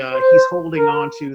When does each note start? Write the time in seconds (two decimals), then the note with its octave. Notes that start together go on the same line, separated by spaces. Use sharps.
0.13 C5
0.77 A#4